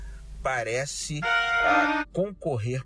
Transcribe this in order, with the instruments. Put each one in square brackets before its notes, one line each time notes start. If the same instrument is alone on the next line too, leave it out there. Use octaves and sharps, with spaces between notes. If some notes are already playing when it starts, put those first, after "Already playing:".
[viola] A#4 F#5 [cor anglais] F5
[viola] D4 D#4